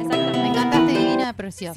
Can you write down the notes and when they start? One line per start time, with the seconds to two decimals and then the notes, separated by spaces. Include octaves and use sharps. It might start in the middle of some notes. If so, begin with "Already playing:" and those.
Already playing: E3 A#3
0.12 C3 E5
0.34 B3 E5
0.54 B3 A#4
0.74 E3 B4
0.94 G3 C5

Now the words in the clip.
Exactamente. Me encantaste, divina, preciosa.